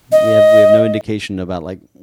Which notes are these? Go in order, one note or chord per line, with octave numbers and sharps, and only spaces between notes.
D#5